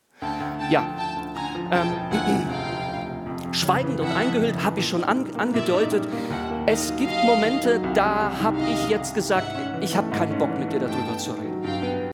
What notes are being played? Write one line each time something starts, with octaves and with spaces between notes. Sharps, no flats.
D2 G5 A5
D2
D3 G5 A5
F3
D2 G5 A5
D2
D3 G#5 A#5
F3
E1 G5 A5
F3
D2 F#5 G#5
C3
E1 F5 G5
F3
D2
C3
F2
F2
C#3
E3
F2 E5 F#5
F2
C#3
E3
A#2
D#4
G3
A#3
A#2 D5 E5
D#4
G3
A#3
D#2 E5 F#5
A#3
D#3 D#5 F5
F#3
D#2 D#5 F5
A#3
D#3
F#3
C2
G3
C3
D#3
C2 D#5 F5
G3
C3
D#3
G#2 E5 F#5
C#4
E3
A3
G#2
C#4
E3
A3
G2 G5 A5
B3
D#3
F#3
G2 F5 G5
B3